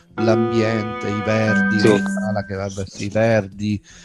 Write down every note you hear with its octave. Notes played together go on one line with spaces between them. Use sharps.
A3 B3 F4 F#5
G3 G6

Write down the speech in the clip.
l'ambiente, i verdi, sì. Sala che va verso i verdi,